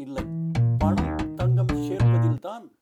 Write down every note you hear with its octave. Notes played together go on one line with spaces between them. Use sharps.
E3
A#2
G2
D#2
D#3
B2
D3
A#2